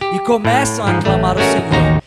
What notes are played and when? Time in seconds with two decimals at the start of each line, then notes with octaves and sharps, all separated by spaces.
0.01 G4
0.45 A2
0.87 G#2 F3
1.05 A1 A3
1.37 G#3 A3 C#4 F#4 A#4
1.71 A1 D#2 D#4 F#4 A#5